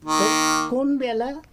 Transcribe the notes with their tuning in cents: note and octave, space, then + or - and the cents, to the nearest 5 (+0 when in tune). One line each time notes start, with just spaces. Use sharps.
D#3 +0 A#3 +0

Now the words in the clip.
तो कौन बेला